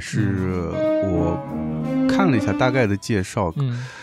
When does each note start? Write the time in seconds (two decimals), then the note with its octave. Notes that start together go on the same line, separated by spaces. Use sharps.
0.21 G3
0.73 D#4
1.12 C#3
1.48 D#2
1.83 C4
2.34 D4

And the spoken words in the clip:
是我看了一下大概的介绍，嗯。